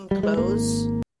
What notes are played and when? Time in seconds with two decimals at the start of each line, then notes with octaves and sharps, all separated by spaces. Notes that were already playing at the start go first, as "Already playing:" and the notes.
0.11 G3
0.23 G#3
0.37 G#1 G#2 A#3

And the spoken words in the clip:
closed